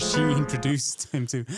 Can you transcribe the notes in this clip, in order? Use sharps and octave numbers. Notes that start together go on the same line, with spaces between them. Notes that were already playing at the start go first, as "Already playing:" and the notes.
Already playing: A2 F3 G#3
B3 B4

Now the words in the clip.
she introduced him to.